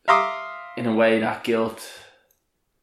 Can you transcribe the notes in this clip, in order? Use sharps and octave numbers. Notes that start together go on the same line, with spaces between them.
E5 F5 A#5 C6 D6 D#6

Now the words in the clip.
in a way, that guilt